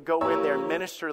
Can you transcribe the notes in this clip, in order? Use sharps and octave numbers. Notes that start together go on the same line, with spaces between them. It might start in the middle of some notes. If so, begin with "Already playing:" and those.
F3 A#3 G4 C#5 A#5 E6